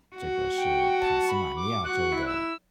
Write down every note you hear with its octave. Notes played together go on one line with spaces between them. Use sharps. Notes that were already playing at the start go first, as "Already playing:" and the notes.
F#4
G5
A5
B5
D6
F#4 F#6
E4
E6